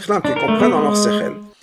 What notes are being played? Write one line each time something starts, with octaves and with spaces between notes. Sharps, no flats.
D4
A#4
A3
B3
G#3